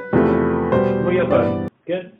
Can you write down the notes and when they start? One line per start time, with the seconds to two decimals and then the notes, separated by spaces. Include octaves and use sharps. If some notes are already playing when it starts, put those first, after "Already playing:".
Already playing: B4
0.13 E2 C3 F3 A3
0.72 B2 G3 B3 C5
1.30 G2 E3 B3 D5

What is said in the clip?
יוון. כמו יוון, כן?